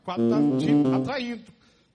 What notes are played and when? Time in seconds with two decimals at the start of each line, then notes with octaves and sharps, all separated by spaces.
0.17 A#2
0.34 D3
0.51 C3
0.62 D#3
0.68 D3
0.84 C3